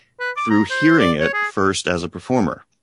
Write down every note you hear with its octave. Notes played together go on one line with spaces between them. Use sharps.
B4
D6
A#5
C5
D5
C#5
G#4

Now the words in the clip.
through hearing it first as a performer.